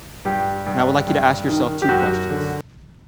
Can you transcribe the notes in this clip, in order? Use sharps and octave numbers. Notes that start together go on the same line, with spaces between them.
G2 G4
G2
G2
D#3
G4
F#2 F#4
D3